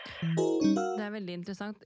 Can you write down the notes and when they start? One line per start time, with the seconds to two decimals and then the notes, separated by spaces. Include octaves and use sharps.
0.22 E3
0.37 E4 F#4 G#4 A#4 C5 D#5
0.60 G3 C#4 D#4 C#5
0.76 F#4 A#4 F5 F#5 E6 F6